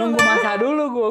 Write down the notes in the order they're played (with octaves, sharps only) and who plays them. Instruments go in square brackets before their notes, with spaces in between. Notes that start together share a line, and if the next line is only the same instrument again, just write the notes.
[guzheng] D5